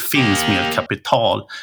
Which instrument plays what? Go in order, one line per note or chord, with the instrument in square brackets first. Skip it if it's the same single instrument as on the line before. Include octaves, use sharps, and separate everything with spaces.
[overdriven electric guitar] A#3 G4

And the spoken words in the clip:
finns mer kapital